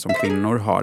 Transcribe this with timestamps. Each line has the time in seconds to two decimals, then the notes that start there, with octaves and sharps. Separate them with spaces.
0.09 E5
0.14 C5
0.19 E5
0.24 A#4
0.30 G#4